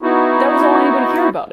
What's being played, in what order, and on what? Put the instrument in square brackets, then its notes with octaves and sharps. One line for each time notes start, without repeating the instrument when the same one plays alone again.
[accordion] B3 D#4 E4 F#4